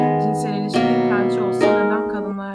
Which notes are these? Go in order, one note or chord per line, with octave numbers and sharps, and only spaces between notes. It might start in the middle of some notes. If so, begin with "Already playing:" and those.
Already playing: D#3 G#3 B3
B2 F#3 A#3
G#3 D#4 A#4